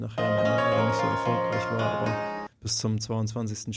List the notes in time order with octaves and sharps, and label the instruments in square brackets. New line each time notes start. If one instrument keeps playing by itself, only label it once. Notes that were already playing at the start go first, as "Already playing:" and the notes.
[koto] F3 [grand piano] D#5
[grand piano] D#5
[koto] C#4
[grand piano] C#5
[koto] F3
[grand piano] A#4
[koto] F4
F3
F4
G#3
D#4